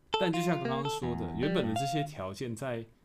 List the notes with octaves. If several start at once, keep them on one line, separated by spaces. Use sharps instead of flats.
A4
F4
A#3
A4
E2
G3
G2
F5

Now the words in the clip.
但就像刚刚说的，原本的这些条件在